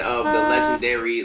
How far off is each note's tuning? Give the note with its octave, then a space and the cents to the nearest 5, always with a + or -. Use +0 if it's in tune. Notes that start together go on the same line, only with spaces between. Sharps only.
D#4 -35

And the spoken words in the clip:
of the legendary,